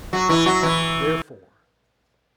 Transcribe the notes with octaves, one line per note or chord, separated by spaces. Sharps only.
F#3 F#4
E3 E4
F#3 F#4
E3 E4